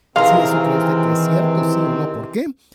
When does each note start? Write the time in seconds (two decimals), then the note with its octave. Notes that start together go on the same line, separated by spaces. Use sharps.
0.16 C3 D#3 E3 G#3 C4 A#4 F5 C6